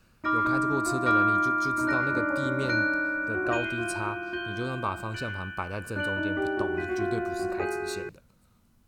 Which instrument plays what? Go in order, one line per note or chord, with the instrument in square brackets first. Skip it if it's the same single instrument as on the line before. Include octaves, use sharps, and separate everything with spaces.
[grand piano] D#4 [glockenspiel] B5 D6 F6 A#6 D7
[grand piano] D#4
E4
F4
[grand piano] D#4 [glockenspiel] B5 D6 F6 A#6 D7
[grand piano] D#4
[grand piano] D4 [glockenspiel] F#6 A#6 D7
[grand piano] D#4
D4
C#4
D4
D4
[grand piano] D#4 [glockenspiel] F#6 A#6 D7
[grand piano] F#4
F4
[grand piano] E4 [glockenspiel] G6 A#6 D#7 G7
[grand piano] F4
F4
[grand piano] F4 [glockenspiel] G6 A#6 D#7 G7
[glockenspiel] F#6 A6 D7 F#7
[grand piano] D4 [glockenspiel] F#6 A6 D7 F#7
[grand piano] D#4
G4
F#4
[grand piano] F4 [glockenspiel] G6 B6 D#7
[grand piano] F#4
F4
F4
F#4
[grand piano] G#4 [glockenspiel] G6 B6 D#7